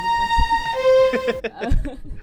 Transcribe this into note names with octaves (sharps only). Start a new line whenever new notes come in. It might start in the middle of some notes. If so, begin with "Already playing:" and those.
Already playing: A#5
C5